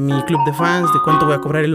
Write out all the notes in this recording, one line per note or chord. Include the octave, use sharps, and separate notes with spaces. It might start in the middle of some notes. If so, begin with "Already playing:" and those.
D#4 G#4 C#5
A#5
C#4 F#4 C5 C6
D#6
C#4 F#4 C5 C#6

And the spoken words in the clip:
mi club de fans, de cuánto voy a cobrar el